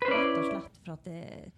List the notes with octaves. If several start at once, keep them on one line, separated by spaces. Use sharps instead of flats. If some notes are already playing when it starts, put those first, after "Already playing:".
C#4 E4 B4 C5 D5